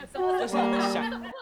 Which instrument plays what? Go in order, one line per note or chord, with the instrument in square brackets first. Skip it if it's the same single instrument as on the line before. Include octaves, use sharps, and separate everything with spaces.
[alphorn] F#4
[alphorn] G3 [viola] A#3